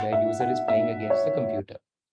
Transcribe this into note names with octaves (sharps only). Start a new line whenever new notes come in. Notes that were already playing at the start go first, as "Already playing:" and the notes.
Already playing: F#5
E5
F#5
E5
C#5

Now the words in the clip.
where user is playing against the computer,